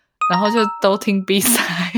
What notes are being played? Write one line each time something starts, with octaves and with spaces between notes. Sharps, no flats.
D#6
A#5
A#5
E6